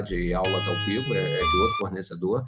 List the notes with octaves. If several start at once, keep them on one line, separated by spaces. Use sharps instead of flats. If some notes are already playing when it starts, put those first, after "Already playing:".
E1
G#2 G#4
D3
D#2 D6